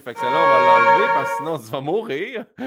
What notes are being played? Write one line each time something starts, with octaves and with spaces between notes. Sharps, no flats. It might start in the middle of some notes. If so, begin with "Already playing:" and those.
A#4 C#5